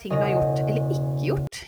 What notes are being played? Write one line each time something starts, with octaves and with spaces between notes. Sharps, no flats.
E1 C#3 D#5